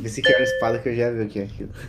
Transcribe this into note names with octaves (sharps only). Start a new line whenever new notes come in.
C5 A6 G7